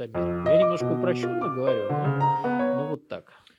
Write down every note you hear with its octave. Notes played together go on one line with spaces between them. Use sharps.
F2
D#5
D6
B2
F4
D6
C5
D3
C#3
A#5
B3
C#5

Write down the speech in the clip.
Америку. Я немножко упрощенно говорю, но, но вот так.